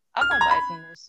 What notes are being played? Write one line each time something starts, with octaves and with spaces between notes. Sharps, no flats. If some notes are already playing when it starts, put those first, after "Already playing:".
F6
G#6
A#5
B5